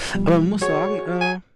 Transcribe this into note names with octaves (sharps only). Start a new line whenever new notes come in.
B2 F3 G3
F#4 G#4 C#5 C#6
G#5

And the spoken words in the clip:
Aber man muss sagen, äh,